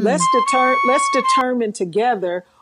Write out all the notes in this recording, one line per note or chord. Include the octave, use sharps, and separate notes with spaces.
C6
C#6
C6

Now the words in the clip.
Let's deter let's determine together